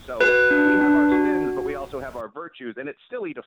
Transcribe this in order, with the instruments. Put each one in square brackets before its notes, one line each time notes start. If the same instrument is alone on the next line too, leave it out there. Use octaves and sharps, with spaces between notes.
[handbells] F#4 B4
D4
D4
F#4